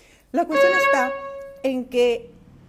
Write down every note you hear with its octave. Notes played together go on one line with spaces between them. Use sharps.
C#5